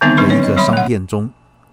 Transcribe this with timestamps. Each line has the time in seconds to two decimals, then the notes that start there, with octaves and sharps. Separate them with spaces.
0.01 D3 D#3 G3 B3 C4 D#4
0.17 F#3 D4 B4 C6 C#6
0.30 C4 C#5
0.43 D#5
0.57 F#3 G3 C#5 B5 C6
0.73 A#3 F#5